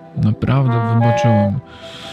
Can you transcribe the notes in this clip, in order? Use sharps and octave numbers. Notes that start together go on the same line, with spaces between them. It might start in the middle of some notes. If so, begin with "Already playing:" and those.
A#3
D5 G#5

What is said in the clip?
naprawdę wybaczyłem.